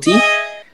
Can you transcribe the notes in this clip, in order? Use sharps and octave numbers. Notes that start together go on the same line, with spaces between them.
G#4 D#5 E5